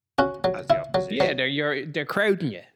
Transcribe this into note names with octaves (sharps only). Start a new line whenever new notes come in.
C#4 F#4
F#3
E4
F#3
F#3